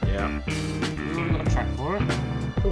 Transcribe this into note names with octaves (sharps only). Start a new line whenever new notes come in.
D2
G2 D#3
D2
G#2 C#3
C#2 B2 D3 E3